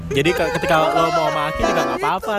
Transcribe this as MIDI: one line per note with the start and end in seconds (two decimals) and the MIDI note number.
0.25 0.36 79
0.25 0.36 87
0.25 0.36 91
0.38 0.72 80
0.38 0.72 81
0.38 0.72 91
0.76 1.02 62
0.76 1.02 68
0.76 1.02 77
1.04 1.25 76
1.04 1.25 77
1.04 1.25 84
1.04 1.25 89
1.25 1.61 73
1.25 1.61 75
1.61 1.95 59
1.61 1.95 61
1.61 1.95 64
1.61 1.95 65
1.61 1.95 67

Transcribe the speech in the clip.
Jadi ke- ketika lo mau maki juga nggak apa-apa.